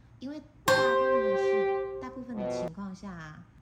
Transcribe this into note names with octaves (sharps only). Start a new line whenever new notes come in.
G4 C5
F2 B2